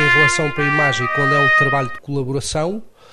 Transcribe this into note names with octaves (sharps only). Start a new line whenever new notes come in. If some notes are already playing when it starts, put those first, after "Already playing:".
Already playing: F4
G4
D#5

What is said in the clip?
em relação para a imagem e quando é um trabalho de colaboração,